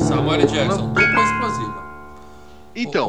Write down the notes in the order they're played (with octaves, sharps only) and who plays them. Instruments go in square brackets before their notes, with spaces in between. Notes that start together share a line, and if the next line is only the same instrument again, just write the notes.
[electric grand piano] D2 [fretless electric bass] A2 D3
[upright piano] F6 C#7 D#7 [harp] F#6 G#6
[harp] C6 F#6 E7